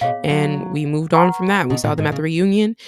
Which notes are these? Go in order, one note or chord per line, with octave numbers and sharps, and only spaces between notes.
B2 G#4 C#5 F5
F#3
B4 F#5 A#5 C#6
B2
A#2
G#2
C#3